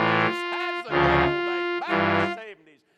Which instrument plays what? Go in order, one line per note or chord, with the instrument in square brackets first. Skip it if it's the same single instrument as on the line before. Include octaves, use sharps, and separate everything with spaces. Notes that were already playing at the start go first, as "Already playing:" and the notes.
Already playing: [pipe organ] A2 E3 F4
D2 C#3 F3 F4
G2 E3 F4